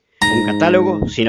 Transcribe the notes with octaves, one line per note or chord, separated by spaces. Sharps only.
G#2 A#5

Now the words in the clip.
un catálogo, sin